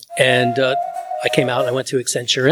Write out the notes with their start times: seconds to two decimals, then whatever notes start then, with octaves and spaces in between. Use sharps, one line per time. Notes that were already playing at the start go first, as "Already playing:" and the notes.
0.10 F5
0.27 F5
0.61 D#5
0.72 F5
0.83 F#5
0.94 F#5
1.12 D#5
1.28 D#5
1.44 D5
1.57 D#5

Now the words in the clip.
and, uh, I came out and I went to Accenture.